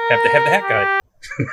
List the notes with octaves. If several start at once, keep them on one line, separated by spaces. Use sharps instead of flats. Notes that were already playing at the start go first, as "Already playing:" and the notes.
Already playing: A#4
G4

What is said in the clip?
have to have the hat guy